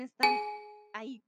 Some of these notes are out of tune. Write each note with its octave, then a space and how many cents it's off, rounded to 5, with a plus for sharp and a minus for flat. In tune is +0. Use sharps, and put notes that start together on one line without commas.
G#4 +15 G#5 +15